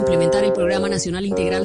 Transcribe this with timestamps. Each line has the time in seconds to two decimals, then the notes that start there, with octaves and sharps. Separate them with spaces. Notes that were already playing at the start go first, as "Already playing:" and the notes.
Already playing: C3
0.55 G#2
0.75 F#2
1.31 F#2